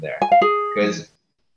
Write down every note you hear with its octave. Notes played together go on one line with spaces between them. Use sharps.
G#5
F5
G#4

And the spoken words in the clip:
there. Because